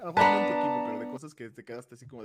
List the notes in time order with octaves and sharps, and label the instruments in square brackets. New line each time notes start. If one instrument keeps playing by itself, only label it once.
[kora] B3 D4 B4 [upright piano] A5 A#5